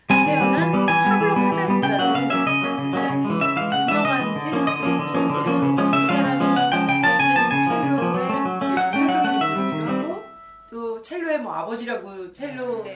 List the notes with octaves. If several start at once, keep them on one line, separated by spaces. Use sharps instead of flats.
G3 C4 G#5
D#3
G3 C4
E3
G3 B3
E3 G#5
G3 B3
E3
G3 B3
E3
G3 B3
C#3 G5
F#3 A#3 C#4 F#5
C#3 F5
F#3 A#3 C#4 E5
C#3 D#5
F#3 A#3 C#4
C#3
F#3 A#3 C#4
C#3
G#3
E3
C#3 E5
E3 G#3 F5
C#3 F#5
E3 G#3 E5
C#3 D#5
E3 G#3
D3
F3 A#3 C#4
D3 D#5
F3 A#3 C#4
D3
F3 A#3 C#4
D3
F3 A#3 C#4
C#3
F3 G#3 C#4
C#3 E5
F3 G#3 C#4 F5
C#3
F3 G#3 C#4
C#3 F#5
F3 G#3 C#4 G5
C#3 G5
F3 A#3 A5
C#3 G#5
F3 A#3 A5
C#3 G#5
F3 A#3
C#3
F3 A#3
F#3
A3 C#4
F#3
A3 C#4
F#3 F#5
A3 C#4 G5
F#3 F#5
A3 C#4 F#5
D#3 E5
G3 C4
D#3
G3 C4